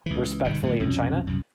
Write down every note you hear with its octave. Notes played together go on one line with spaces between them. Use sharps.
C#2 E3
G1 G#2 B2
A2 D3 D#3 F#3
C2 F2 B2 C#4
C2 F#2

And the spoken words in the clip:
respectfully in China,